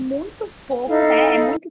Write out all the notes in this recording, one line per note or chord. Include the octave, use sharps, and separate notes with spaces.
D#4 E4 A4 F5